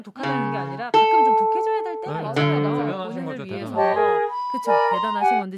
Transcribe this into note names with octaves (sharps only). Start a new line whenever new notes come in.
C#3
A4
D3
G4 C#5 D#5 A5
G#4 A#4
B5
A#4 D5 G#5 B5
A#5 C6
G4 F#5 G#5